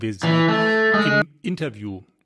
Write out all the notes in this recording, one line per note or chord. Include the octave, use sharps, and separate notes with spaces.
E3
A3
G#3